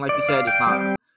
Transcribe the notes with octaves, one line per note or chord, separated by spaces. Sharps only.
D5
F5
G5
G3 C4